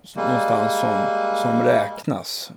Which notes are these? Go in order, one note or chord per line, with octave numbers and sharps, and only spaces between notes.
G3 G#3 A#3